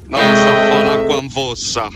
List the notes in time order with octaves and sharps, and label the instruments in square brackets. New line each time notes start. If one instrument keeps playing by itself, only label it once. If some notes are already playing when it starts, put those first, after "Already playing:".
[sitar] A2 [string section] C3 G#3 [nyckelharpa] D#5 G5 [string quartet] E5